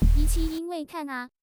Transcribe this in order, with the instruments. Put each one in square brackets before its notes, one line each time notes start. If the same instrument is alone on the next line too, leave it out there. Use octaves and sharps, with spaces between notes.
[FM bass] D#1